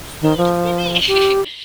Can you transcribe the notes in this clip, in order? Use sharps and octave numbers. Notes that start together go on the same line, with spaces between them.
D#3
F3
G4